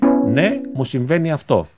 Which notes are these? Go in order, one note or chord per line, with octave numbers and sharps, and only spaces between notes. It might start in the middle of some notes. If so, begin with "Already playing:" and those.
B3 C#4 E4